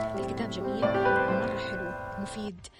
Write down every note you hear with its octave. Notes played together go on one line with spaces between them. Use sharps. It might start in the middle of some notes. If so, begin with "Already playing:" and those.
Already playing: A2 E5
G3 C4
A2
G3 C4
A2 D5
G4
G3 C4 B4
C5
A2 C5